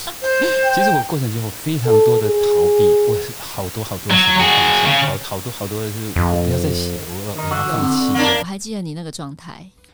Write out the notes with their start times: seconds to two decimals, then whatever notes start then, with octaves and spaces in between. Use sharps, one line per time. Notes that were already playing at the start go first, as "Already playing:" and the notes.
0.22 C5
0.64 G5
1.86 A4
2.22 G#4
4.11 F#3
4.40 F#4 G#4
4.86 C#3
6.16 F2
7.35 D#3 D#4
7.51 D3 E3 F#4
7.79 C4
8.14 A#3 D4